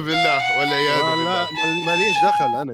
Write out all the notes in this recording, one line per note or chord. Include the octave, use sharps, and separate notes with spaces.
F5
F#5
B5
A5
A5
G#5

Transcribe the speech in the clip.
بالله والعياذ بالله. لا ماليش دخل أنا